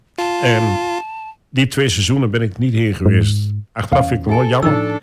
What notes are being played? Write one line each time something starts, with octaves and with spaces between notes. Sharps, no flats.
F4 A5
G#2
E2 C#4 F5
G4 A4 G#5
A2 F3 D4 D#4 A4 C#6 E6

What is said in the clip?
En die twee seizoenen ben ik niet heen geweest. Achteraf vind ik het wel jammer.